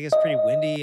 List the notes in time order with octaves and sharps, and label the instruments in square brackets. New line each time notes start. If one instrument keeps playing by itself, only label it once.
[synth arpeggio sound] D#5